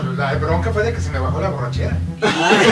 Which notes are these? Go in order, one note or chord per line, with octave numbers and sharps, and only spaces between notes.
C3 F3
C3
F2
F2
C3
F2
F2
F2
C3 E3
C3
C3
F2
F2 E3
E3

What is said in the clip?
la bronca fue de que se me bajó la borrachera. Y